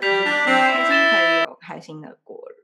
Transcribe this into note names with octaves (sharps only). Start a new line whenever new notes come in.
G3 G6 B6 F7
D4
C4
E4
A6 E7 G7